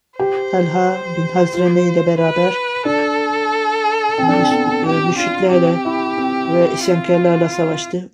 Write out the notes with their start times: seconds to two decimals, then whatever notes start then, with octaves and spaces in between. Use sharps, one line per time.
0.19 G4 C5
1.53 F4
2.19 B4
2.85 D4 A4
4.18 C4
4.28 D4
4.39 C4
4.51 B3
4.86 C4 G4
5.18 D4 F4
5.51 C4 G4
5.85 E4
6.17 C4
6.85 F4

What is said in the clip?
Talha bin Hazreme ile beraber müş- e, müşriklerle ve isyankarlarla savaştı.